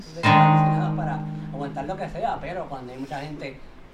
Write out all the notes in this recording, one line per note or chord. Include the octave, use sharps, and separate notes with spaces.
D#3 G#3 D4 D#4 C5